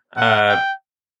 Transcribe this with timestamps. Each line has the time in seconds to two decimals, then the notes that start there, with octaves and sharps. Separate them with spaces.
0.16 F#5
0.49 G5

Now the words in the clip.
Uh,